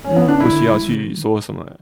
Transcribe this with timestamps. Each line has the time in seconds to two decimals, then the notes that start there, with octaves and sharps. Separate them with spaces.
0.04 C#4
0.16 B3
0.28 D4
0.40 E4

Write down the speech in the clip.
嗯，不需要去说什么，